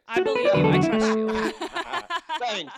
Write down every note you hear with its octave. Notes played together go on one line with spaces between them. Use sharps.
F#4
A4
B4
D5
E2 D3 F#3 B4
A4
F#4
E4
A3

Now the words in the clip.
I believe yeah. you. I trust you. thanks.